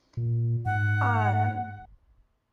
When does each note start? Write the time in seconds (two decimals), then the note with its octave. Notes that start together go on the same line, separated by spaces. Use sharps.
0.17 A#2
0.66 G#2 F#5